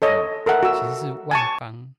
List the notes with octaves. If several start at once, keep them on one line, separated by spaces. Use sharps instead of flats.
A4 C#5 D#5
A4 A#4 E5 F#5
F#4 E6
G#5 A5 C#6